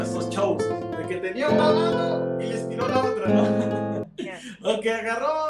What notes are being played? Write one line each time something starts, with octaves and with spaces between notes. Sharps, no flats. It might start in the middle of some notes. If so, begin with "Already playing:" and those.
Already playing: A2 F3 B3
C5
A4
F4
F4
E4
F4
C3 F3 A3 A4
B4
A4
B4
C5
D5
C5
A4
A2 G#3 C4
G#4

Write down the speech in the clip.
Esos shows, de que tenía una mano y les tiró la otra, ¿no? o que agarró